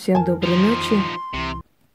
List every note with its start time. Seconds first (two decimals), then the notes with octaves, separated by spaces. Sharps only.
0.15 F2 D#3 E3 A#4 G#5 A5
0.43 F3 D#4 C6
1.34 C2 C3 E3